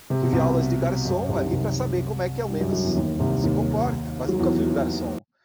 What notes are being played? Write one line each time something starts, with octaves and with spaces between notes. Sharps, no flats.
C3
B2
C2 C3
F#2
C2 C3
D#3
C2 C3
G2 G3
F#2 F#3
F#2 F#3
E2 E3
D#2 D#3
C2 C3
D#2 D#3
F#3
E2 E3